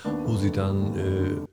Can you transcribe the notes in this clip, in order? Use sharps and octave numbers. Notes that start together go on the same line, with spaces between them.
D#2 B3 D4
F1
D3
G3
D#2
F1
D3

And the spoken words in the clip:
wo sie dann äh,